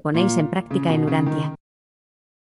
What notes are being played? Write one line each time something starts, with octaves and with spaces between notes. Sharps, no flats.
A#2
C#3
B2
C#3
D#3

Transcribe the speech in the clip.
ponéis en práctica en Urantia.